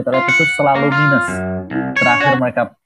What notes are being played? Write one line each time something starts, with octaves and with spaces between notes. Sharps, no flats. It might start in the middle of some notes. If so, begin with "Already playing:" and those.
F4
F#5
A#3
F4
F#2
C2
C#5
F#4